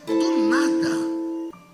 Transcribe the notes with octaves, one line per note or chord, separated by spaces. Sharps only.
E4 A4 C5 A5